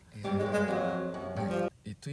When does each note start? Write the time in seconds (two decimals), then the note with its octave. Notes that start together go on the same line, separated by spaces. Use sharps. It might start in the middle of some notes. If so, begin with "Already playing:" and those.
0.24 G#2 G3
0.39 F#2 G#3
0.46 G2
0.53 G#3
0.68 F2 F#3
1.14 F#2
1.36 G2
1.50 F3